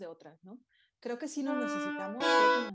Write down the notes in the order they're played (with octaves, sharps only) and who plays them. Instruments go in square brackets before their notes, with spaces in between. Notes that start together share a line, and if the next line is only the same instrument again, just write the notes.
[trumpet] D4
[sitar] C#4 E4 [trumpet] B4